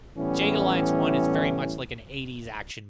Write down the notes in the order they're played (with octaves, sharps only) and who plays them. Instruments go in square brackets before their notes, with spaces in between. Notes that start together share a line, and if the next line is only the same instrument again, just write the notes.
[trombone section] A2 E3 G3 B3 C#4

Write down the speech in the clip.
Jagged Alliance 1 is very much like an 80s action